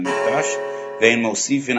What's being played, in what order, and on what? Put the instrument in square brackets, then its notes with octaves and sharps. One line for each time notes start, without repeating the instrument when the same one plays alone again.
[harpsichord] C#3 F#3 A3 C4 E4